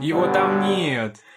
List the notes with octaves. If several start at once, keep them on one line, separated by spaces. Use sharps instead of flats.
G2 B2 D3 F#3 G3